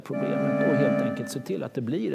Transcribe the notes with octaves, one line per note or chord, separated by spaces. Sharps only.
D3 G#3 A3 C4 C#4 D5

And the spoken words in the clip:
problemet och helt enkelt se till att det blir